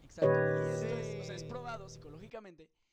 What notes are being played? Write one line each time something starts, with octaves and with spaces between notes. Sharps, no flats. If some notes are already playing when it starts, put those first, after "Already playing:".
A#2 D#3 G4 B4 C#5 D#5